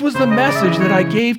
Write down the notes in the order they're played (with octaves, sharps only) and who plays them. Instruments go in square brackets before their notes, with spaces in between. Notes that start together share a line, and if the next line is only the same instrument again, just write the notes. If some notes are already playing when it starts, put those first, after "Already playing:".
[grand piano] C#3 [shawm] C5
[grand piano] G#3 [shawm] D#5
[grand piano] C#3 [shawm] D5
[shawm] E5
[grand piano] E3 [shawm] D#5
[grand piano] C#3 [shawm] C#5
[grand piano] C#3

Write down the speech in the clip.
was the message that I gave